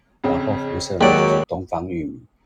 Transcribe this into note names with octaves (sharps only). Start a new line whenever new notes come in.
F2 C#3 C4
D#2 F#3 G#3 G4 D5